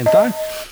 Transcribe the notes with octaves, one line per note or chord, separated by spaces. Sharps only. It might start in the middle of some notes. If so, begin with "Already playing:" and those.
D#5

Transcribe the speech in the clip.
vinteren.